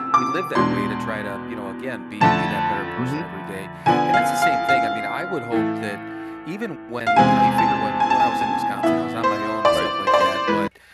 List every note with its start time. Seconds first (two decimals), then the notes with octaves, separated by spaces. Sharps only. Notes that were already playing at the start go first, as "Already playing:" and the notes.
Already playing: C3 E6
0.14 D6
0.55 E2 B2 G#3 D4 C6
2.21 F2 D3 A3 A5
3.86 D3 F3 B3 D4 G#5
4.14 F5
4.42 F5
4.69 F5
5.52 A2 E3 A3
7.07 F5
7.16 E2 C3 G#3 C4 G#5
7.58 A5
8.00 G#5
8.10 A5
8.20 G#5
8.41 G#5
8.83 A2 E3 B3 E5
9.24 C5
9.65 D5
10.07 C5
10.14 D5
10.20 C5
10.47 E3 G#3 B4